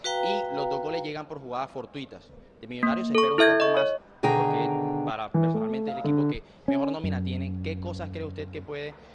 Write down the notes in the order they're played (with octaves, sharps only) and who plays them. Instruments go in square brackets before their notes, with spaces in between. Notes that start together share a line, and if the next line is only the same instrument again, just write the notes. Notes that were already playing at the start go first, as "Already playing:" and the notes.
[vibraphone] F#4 B4 F5 G5 A#5
[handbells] A#3
A4 C#6
E4 A4 E5 G6 G#6
D#5 C#6
C#5
[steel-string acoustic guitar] B2 D3 D#3 G#4 G5 A#5
[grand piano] E3
A3
F5
D3
[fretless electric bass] C#4
F#2